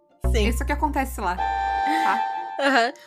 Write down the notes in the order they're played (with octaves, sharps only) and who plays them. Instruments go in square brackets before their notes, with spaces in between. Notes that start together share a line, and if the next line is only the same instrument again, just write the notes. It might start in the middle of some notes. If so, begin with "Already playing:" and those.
[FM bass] B1
[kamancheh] G5 A5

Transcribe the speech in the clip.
Sim. Isso é o que acontece lá. Aham.